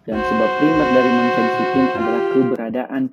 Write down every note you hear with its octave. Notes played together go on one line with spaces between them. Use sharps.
F#4 C5
F4 G4